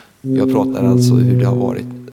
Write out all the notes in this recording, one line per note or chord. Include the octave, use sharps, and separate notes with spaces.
C3
B2